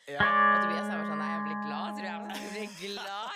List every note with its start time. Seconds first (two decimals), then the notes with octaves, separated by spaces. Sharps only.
0.20 G#3 C#5 D5